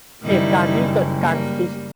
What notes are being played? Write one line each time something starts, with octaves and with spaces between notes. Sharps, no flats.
F#1 D#3 G3 E4
G3 A#3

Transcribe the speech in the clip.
เหตุการณ์ที่เกิดการสปี